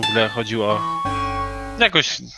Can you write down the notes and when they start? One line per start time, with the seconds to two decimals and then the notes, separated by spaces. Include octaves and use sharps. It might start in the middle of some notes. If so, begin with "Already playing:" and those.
0.03 A5
0.70 E3 C#6
1.05 G1 D3 C#4 G5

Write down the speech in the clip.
ogóle chodziło? Jakoś